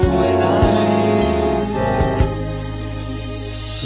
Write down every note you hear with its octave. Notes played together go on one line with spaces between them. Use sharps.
F#3 A3 C#4 F4
F#2 C3 C4 C#4 G4 A5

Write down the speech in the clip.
未来。